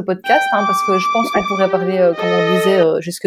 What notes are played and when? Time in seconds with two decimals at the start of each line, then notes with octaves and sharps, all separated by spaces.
0.24 G5
0.58 D6
1.66 G4
2.14 A4 D#5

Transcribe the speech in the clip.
podcast, hein, parce que je pense qu'on pourrait parler, euh, comme on disait, euh, jusque